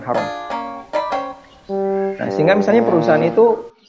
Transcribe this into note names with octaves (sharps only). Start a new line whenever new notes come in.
D4 F4 G#4 A4
A#3 C#4
D#4 D5 B5
C#4 C5 G5
G3
G2
A#2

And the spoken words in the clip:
haram. Nah, sehingga misalnya perusahaan itu